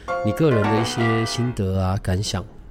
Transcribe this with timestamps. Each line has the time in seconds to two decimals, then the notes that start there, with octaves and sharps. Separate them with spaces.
0.08 F3 F5 C#6
0.51 G#3 F4 G4 D5
0.64 E2 A#3 F#4 F#5 A5
0.77 B1 B3
0.98 G4 E5 F5